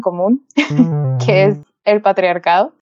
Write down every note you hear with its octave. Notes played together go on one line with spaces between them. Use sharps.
D3
E3
D3
C3
B2
D3